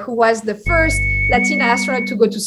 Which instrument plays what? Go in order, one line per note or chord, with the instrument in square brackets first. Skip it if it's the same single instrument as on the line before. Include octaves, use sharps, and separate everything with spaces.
[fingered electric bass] G1 [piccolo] C#7
[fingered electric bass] G3 B3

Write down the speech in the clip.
who was the first Latina astronaut to go to